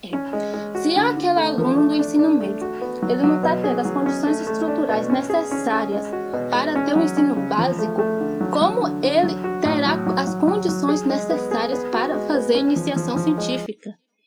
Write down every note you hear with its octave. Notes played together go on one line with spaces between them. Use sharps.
C#4
G#3
G#3
F#4
D3
D3
A3
F3
A3
D4
D4
A3
F#4
B3
F#3
F#3
B2
G#4
F#3
C#4
A3
A3
D4
B2
C#4
G#4
C#4
C#4
G#3
F#4
B2
G#3
C#4
F#3
C#4
C#3
F3
A3
A3
D3
F#3
F#3
D3
D3
F#3
F#4
A2
F#3
F#3
F#3
F#3
F#3
G#4
G#3
B3
G#4
B3
F#4
G#3
B3
C#4
F3
F3
F3
G#3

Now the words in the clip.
é: se aquele aluno do ensino médio ele não está tendo as condições estruturais necessárias para ter o um ensino básico, como ele terá as condições necessárias para fazer iniciação científica?